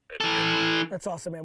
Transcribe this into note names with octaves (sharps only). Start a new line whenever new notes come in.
E3 A4